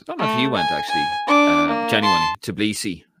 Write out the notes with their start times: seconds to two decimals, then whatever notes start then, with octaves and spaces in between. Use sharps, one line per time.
0.19 A3
0.56 G#5
0.89 G#5
1.27 D4 D6
1.68 A#3
2.03 A5 C6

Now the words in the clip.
I don't know if you went actually um, genuinely Tbilisi,